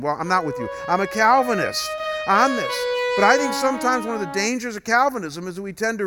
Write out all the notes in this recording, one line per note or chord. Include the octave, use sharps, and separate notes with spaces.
B4
C#5
D#5
D#5
C#5
B4
C#4
D#4
C#4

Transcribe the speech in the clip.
Well, I'm not with you. I'm a Calvinist on this. But I think sometimes one of the dangers of Calvinism is that we tend to